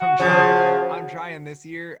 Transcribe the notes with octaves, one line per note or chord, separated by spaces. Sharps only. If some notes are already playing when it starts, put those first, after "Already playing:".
Already playing: F#4
C#3 F3